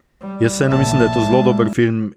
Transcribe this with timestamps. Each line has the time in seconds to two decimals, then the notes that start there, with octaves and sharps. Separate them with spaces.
0.21 G3
0.67 A#1 A2 E5 A5
1.18 G3 G#3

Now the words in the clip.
jaz vseeno mislim, da je to zelo dober film.